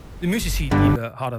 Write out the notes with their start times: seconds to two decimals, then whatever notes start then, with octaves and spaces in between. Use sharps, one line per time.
0.42 F#1
0.71 G#1 G2 D3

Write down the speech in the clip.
de muzici die we hadden.